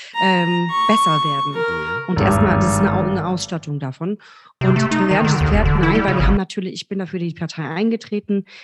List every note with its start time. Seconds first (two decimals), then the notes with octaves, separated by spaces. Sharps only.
0.15 A#5
0.70 C#6
1.53 A#4
2.16 G#1 G2
4.61 C3
4.76 A3
4.91 D#4
5.11 D#3
5.24 D3
5.41 D#2
5.53 E1
5.65 D3
5.83 E4
5.95 G3
6.08 C#3
6.20 G#1